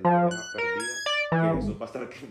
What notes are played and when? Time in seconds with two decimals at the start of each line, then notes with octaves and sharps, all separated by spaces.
0.05 F3
0.31 F#6
0.58 A#4
0.80 G#6
1.06 D5
1.32 E3
1.54 G#1